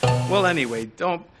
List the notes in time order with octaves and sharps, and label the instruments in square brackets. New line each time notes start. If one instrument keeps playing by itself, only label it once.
[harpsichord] B2 A5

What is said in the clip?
Well, anyway, don't